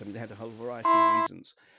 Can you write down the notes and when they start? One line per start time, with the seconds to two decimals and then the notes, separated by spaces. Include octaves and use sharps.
0.85 E4 C6